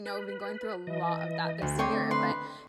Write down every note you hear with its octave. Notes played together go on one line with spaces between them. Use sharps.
B4
E3 D#5
D2 F#4
D3 A3 C4 C#5 D#5 G5 C6 D6
B4 C6